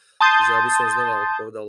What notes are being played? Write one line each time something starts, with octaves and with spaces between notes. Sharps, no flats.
A5 C6 D#6 G6 A6